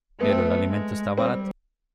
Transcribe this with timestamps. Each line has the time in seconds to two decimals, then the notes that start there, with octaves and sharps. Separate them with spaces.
0.20 A3 B3
0.30 C4
0.38 B3
0.68 G#3
1.17 G3 C4